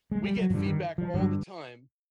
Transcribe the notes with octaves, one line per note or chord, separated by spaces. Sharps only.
G#3
G3
F#3
G2 D3 F3
D#3
F3
G2 D3 F#3